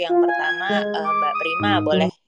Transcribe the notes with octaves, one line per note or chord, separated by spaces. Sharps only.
F4
G#5
G#6
G#3
D6
D#6
G#2
F#3